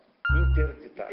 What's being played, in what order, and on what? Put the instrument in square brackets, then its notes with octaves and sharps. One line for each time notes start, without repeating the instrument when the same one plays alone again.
[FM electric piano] C2 F6